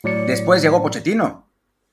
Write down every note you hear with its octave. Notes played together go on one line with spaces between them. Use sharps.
A2 F#3 D5 C#7